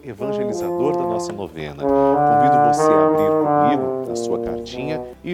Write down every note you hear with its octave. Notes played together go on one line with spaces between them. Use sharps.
G#3
F3
C#3
D3
D#3
D#3
D3
C3
A#2
B2